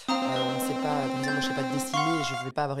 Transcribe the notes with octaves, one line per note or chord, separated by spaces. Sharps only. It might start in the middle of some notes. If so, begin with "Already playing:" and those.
C4 F5 A#5 D#6
B4 C5 D#5
G6 A6
F5 F#5 C6 C#6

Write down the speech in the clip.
on ne sait pas, par exemple, moi, je sais pas dessiner, je vais pas avoir